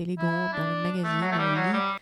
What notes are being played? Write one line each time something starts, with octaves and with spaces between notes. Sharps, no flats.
E4
D4
A3
F#3
A3
G3
F#3
G3